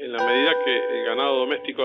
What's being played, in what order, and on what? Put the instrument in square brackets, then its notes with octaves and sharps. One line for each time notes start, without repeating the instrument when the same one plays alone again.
[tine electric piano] B4 G5